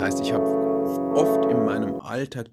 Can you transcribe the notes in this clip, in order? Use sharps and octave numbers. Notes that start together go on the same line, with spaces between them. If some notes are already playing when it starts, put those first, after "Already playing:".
Already playing: F#2 C#3 E3
A3
A3